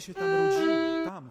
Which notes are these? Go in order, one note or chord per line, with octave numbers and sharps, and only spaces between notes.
G4
E4